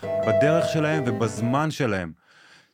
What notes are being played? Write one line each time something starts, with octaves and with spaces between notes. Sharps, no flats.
G2 D#3 A3 E5
E5
D#5
G4
C4
B2 A3 B3
A3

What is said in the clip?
בדרך שלהם ובזמן שלהם.